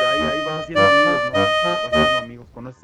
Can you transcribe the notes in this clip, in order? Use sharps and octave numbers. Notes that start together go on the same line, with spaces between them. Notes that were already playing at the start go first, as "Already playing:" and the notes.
Already playing: D#5
D#2
D#3
G2 D5
F3
G2 D#5
F3
D#2 D#5